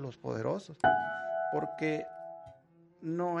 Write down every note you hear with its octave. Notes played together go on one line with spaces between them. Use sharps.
E5 F#5 G#5 F#6